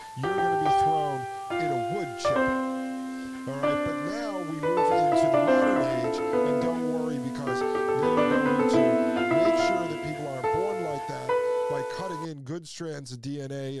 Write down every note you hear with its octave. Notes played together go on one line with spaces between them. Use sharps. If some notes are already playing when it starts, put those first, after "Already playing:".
Already playing: A5
G4 G5
G4 G5
G4 G5
F4 F5
D5
C4 C5
D4 D5
B4 B5
A4 A5
F4 F5
E4 E5
D4 D5
C4 C5
D4 D5
E4 E5
F4 F5
A4
A4
B3 B4
B3 B4
G4
A4
G4
A4
B3 B4
D4 D5
C4 C5
B3 B4
A4
E4 E5
F4 F5
E4 E5
E4 E5
F4 F5
A4 A5
B4 B5